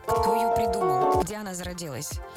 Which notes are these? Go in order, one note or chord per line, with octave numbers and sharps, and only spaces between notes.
A3 A#3 B5
A#4 F5
E5
F#4
G#3 A3 C#4 D4